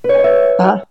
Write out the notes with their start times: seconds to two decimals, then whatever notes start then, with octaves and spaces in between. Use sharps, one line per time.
0.04 B4
0.09 C#5
0.14 G#5
0.19 D#5
0.24 E5